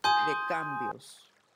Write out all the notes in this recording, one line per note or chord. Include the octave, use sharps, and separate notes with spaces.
G#5 C6 D#6 G6